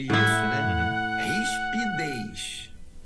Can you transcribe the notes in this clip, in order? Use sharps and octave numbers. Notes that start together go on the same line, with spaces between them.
A2 E4 F#5